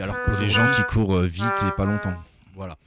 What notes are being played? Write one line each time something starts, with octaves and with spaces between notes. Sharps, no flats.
B3
B3
G3
G#3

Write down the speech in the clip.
Alors pour les gens qui courent euh, vite et pas longtemps. Voilà.